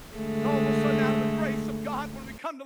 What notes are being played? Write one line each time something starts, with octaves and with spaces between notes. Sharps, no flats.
D3 G#3 A3